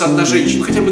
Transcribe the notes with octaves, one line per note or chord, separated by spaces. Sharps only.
D3
B2
C2
F1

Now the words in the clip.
одна женщина, ну, хотя бы